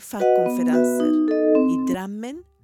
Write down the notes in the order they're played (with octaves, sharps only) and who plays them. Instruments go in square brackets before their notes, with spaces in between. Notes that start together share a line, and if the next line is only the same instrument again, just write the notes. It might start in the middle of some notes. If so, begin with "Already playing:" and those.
[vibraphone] F#4 B4 D#5 F#5
B3
F#4 B4 E5
D#4
A4 D#5
C4